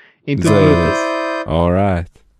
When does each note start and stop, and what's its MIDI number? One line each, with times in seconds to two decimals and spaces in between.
0.46 1.41 64
0.46 1.41 72
0.46 1.41 74
0.46 1.41 87
0.46 1.41 91